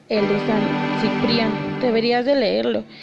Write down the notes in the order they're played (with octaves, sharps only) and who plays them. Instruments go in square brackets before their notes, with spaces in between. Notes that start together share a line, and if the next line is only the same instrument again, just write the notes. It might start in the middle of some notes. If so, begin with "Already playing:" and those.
[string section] D3 D#3 G3 B3 D4